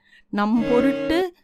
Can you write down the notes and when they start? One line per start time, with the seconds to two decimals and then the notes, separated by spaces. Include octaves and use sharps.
0.55 D#3 C#4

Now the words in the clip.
நம் பொருட்டு